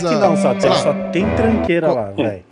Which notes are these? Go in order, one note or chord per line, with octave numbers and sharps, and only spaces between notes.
G3 D5
C#5 D5 E5
E2 A2